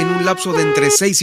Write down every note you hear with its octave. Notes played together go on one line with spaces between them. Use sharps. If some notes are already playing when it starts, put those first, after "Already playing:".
Already playing: F#4
A#4
G#4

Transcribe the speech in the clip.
en un lapso de entre 6